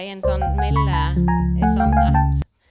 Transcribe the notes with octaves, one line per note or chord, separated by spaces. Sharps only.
C#2 C5 D5
F5 G5
C#2
F#5 G#5
C#3
B5 C#6
C#2 A5 B5
F3
G#5 A#5
C#2
A3 F#5 G#5
F5 G5
C#2
G#5
F5 G5
C#3
G5 A5